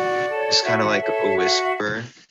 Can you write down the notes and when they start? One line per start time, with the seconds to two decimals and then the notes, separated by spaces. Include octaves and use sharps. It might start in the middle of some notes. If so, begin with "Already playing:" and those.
Already playing: F#4 D5
0.29 A4 C#5
0.65 F#4 E5
0.78 F#5
0.91 C#5 E5
1.01 A4 C#5
1.36 F#4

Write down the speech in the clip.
just kind of like a whisper,